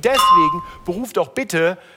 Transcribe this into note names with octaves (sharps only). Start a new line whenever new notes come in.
C6 D#6 F7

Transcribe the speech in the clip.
Deswegen beruft doch bitte